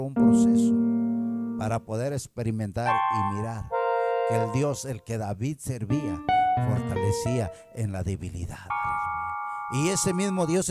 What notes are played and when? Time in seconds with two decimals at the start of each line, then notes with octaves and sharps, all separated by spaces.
0.16 A2 G3 A#3
2.86 G5 A5 C6 C#6
3.73 A#4 C5 F5 A#5
5.90 D4
6.29 F#5
6.57 B2
6.76 A#3
6.96 A#4
7.26 E5
8.70 G#5 A#5 C#6 D6 F6 C#7